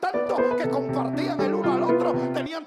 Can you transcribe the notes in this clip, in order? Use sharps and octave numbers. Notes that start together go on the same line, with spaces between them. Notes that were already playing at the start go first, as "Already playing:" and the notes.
B3 D5
D5
B3 C5
B4
C3 A4
C3
D4
G3 A4
C3 F4
B3 F4
C3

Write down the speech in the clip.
tanto que compartían el uno al otro, tenían